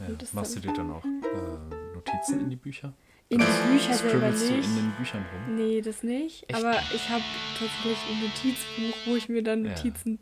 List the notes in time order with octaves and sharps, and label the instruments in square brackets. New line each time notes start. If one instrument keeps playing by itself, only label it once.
[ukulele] D4 G#4 A5
C#4
D#4 E4 A#4 C5
A4
G4 E5 G#5 A5
C#4 D4 F#4 C#5
[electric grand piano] E3 F3 A3 D5 D6 D7
[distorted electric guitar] A3 F#5